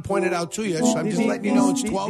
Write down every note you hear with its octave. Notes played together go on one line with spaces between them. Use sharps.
F3 G3
A3 B3
A#3 C4
B3 C#4